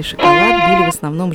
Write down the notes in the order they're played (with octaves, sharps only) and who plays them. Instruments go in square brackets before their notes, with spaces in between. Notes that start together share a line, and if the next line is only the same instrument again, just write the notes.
[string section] F4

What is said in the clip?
шоколад, были в основном